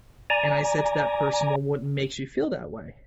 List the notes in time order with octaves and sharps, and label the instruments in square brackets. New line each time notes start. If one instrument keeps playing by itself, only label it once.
[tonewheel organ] D5 G#5 A#5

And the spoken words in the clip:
And I said to that person, Well, what makes you feel that way?